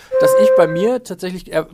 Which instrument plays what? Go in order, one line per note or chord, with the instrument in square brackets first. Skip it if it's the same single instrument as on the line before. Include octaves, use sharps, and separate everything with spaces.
[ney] C5